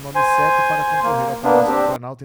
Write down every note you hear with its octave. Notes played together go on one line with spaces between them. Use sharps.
C5 G#5
A#3
A#3 B3 D4
C4 D4 G4